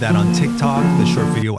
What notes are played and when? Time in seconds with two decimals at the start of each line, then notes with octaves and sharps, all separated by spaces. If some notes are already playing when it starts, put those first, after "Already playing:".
Already playing: D3
0.10 F3
0.28 A#3
0.46 A#3
0.63 A#3
0.77 D3
0.81 C#3 F3
1.00 A#3
1.17 D3 F3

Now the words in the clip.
that on TikTok, the short video